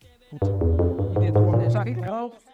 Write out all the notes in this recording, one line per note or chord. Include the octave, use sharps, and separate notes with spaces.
G2
E2
F2
G2
G#2
G#2
A#2